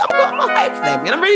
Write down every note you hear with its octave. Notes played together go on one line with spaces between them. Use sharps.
G#3 B3 F4 C#5 F5
D#5 F#5
F5 G#5